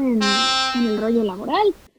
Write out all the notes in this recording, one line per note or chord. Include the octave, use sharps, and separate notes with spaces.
C4